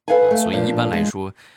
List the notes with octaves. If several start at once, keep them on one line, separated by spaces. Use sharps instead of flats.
A4 B4 D5 F5 F#5 G#5
A3
A#2 F3 D4
G#3